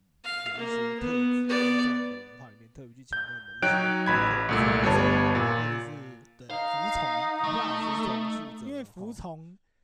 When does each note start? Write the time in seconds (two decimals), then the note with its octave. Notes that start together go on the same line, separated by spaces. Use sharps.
0.24 F5
0.57 A#3
1.00 B3
1.47 B3 D5
3.13 G6
3.62 F#3 D#4 C#5 G5 F#6 D7
4.06 A1 B5 G#6
4.49 C2 A#2 A3
4.82 G1 G3 B3 C#5 A5
5.35 A#2
6.50 D#4 F5
7.44 A3